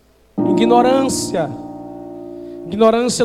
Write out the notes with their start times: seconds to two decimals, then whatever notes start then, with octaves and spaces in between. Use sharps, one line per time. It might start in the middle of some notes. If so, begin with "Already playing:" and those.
0.38 A#1 D#4